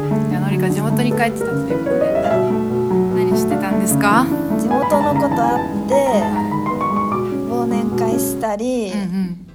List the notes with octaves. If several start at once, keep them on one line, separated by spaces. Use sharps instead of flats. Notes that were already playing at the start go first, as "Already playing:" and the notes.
Already playing: D3 G#4
A3
D3
F#3
D3
A3
B3 A4
G3
A#4
C#3
E3 B4
B3 C#5
D#5
G3 E5
F5
B2 E5
A3
B2
F#3
B2
A3
D4 F5
A3
C#3
E3
D4
A3
B3 G#5
B5
G#3 A#5
A5
C#3
A#5
E3 A5
G#5
B3
A5
G#3
B3 A#5
A#5
G#3
A5
G#2
A#5
D#3 B5
B3 C6
C#6
G#3
C#6
B2 D6
C#4
B2
G#3
B2
C#4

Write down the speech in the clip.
じゃあのりか地元に帰ってたっていうことでうん。何してたんですか？地元のことあって、はい。忘年会したり、うんうん。